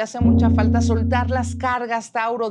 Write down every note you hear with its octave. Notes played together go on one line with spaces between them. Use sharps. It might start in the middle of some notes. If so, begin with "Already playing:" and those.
F2 A#3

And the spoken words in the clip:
hace mucha falta soltar las cargas, Tauro.